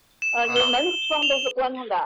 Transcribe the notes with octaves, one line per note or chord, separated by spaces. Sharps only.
E7
G7
F7